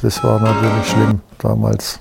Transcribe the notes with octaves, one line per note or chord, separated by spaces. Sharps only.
G#5 E6
G3 C#4 D#4 F4 G#4 C#5
F3 A#3 D4 B4 D#5 G5 A#5
F#3 G#3 C#4 C5 A#5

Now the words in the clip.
Das war natürlich schlimm damals.